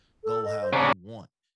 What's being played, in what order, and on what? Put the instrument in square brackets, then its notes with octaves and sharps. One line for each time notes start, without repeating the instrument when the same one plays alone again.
[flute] A4
D#5
C5
[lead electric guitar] C#3 D4 [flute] A#5